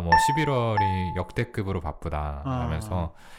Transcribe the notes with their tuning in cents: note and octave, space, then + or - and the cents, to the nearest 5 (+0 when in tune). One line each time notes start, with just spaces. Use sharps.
A5 +15
A5 -30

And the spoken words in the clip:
뭐 11월이 역대급으로 바쁘다 아. 하면서